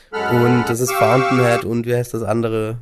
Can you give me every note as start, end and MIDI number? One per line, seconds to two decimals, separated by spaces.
0.13 0.71 42
0.13 0.71 56
0.13 0.71 69
0.13 0.71 78
0.13 0.71 83
0.13 0.71 89
0.88 1.60 67
0.88 1.60 77
0.88 1.60 85
0.88 1.60 86
0.88 1.60 88